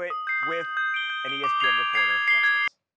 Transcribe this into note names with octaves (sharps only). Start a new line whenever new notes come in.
D#6
G6 C7
D#6
G6 C7
G6
D7 G7
G6
D7 G7
D6
G#6 C7 F7
D6
G#6 C7 F7
G#6
C7 G7
G#6